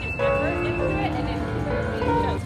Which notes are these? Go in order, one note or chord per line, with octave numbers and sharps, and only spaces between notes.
D2 B4 C#5
D3
F3
D2
D#3 C5 D5
G2
G2
G2
A2
E3
A2 B4
A2
D3 B4
A#4
G3